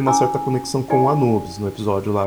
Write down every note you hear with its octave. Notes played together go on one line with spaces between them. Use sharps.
C#4 E4 G#5 A#5 D6 E6
E4 G4 D5 G#5